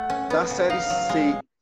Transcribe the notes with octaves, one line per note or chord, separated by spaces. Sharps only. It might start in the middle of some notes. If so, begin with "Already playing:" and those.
Already playing: A3 F#5
C#4
B3
C#3
D#4 F5
F#3
G#3